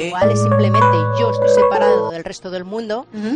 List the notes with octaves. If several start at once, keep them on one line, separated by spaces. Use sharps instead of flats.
A2 G#3 D5
C#5
C#5
B4
B4
B4
C#5
A4
B4